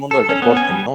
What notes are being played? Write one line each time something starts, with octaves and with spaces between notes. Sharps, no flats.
A4
C#4
B3
G#5
G3